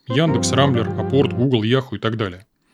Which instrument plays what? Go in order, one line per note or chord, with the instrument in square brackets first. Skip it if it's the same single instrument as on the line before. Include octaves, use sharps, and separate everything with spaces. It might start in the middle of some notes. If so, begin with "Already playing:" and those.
[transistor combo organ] C4 C5
G2 F3 A#3 C4 A#4
C4 C5
D4 D5
G4
G4